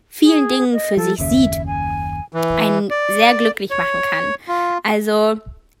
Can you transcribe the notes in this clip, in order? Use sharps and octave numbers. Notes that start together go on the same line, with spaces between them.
G#4
D#5
F3 A4
F#1 D#2 C#3 E5
G#5
E3
D5
C#5
F4